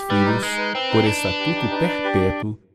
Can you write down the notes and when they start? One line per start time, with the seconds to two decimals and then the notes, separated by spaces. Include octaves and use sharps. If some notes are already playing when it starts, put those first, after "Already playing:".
Already playing: G4
0.09 G3 B4
0.26 D#4
0.42 G#3 D#4
0.58 B4
0.74 C4 B4
0.90 D#4
1.06 D4 B4
1.23 B4
1.39 G4
1.56 D#4
1.71 B4
1.88 D5
2.04 G4
2.20 D5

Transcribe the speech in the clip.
filhos por estatuto perpétuo,